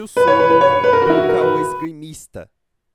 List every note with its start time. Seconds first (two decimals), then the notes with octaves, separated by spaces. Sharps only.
0.17 B4
0.28 C#5
0.40 B4
0.50 B4
0.61 C#5
0.73 C#5
0.84 B4
0.93 A#4
1.02 F#4
1.10 E4
1.18 F#4
1.29 A#4
1.41 B4